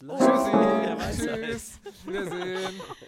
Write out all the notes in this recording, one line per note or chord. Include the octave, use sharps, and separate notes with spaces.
A#3 C4 C#4 E4 G4 C5
G3 A3 A#3 C#4 E4 G#4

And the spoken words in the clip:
Oh. Tschüssi. Tschüss. Wiedersehen.